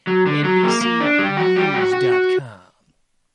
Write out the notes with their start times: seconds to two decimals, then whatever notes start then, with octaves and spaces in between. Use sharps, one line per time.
0.07 F#3
0.26 D3
0.44 F#3
0.63 A#3
0.81 A#3
1.00 D4
1.19 G3
1.37 F#4
1.56 G3
1.74 F#4
1.93 F#4
2.12 F#4